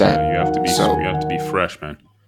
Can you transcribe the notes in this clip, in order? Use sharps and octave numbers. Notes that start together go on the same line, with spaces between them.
D#2 F5
D#3 F#3 F#5
F#5
D#2 G#5
D#3 F#3 F#5